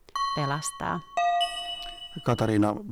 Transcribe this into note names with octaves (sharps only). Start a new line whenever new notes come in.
C#6
F5
F#7